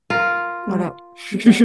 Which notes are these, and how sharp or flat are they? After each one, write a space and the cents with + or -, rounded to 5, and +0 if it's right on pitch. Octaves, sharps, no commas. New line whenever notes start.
F4 +0 A#4 +0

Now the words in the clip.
Voilà.